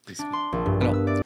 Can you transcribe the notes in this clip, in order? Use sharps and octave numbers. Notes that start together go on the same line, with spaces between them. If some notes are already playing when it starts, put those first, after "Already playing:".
D4
C6
A#1
G2
B3
E6
D5